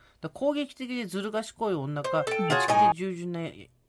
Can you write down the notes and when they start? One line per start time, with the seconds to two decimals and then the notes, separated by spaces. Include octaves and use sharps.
2.04 C5
2.27 A4 G5
2.50 F4 F#4 G#4 C#5
2.68 A2 D#4 G#5